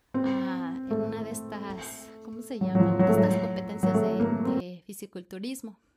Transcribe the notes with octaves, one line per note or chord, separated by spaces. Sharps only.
C4
A3
F#3
F#3
F3
F#3
A3
F#3
F#3
A3
A#3
C4